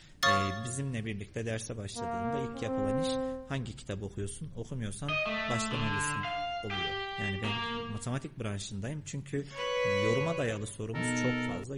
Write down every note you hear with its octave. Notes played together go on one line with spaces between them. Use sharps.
C#5 F5 C#6 D#6 F6 A6
A#3
C4
D#5
A3
D3
F5
G4
A#3
B4 C#5
B2 D#4 A4 A#4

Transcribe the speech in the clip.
e, bizimle birlikte derse başladığında ilk yapılan iş hangi kitap okuyorsun? Okumuyorsan başlamalısın oluyor. Yani ben matematik branşındayım çünkü yoruma dayalı sorumuz çok fazla.